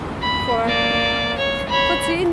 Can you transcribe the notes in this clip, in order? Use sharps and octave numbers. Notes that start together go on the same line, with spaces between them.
B5
A#3 D5
C#5
C#5 B5